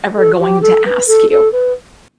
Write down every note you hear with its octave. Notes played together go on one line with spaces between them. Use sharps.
A4
F#4
G4
A4
B4
A4
A4
B4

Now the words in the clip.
ever going to ask you.